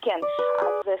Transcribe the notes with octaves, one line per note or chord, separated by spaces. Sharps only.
D5
B4
G#4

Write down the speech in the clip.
כן. אז אה,